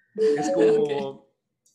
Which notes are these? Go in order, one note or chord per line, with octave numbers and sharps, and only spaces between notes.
A4
D4
F#5
C#5
A4